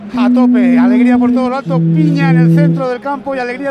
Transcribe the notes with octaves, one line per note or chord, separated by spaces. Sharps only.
B3
E3
E3